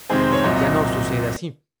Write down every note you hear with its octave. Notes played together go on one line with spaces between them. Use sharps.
F2 C3 D#3 G#3 C4 G#4
C5
C#5
C2 A#2 F#3 C4 D#5
D#5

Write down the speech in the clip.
es- ya no sucede así.